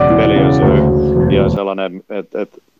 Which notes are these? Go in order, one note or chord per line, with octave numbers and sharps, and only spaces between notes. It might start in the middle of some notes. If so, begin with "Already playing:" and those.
Already playing: E1 C#3 D5 F#5
E3
C#3
D2
D2
E1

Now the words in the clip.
peli ja sellainen, että, että